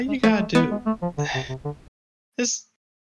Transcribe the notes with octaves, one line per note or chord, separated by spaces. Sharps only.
G#3
F3 A3
G#3
G#3 B3
G#3
A3
F3
D3
C3
C3
D3